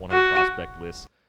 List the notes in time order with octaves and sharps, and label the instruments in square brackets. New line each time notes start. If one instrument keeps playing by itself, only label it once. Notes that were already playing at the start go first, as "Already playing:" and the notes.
[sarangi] F#4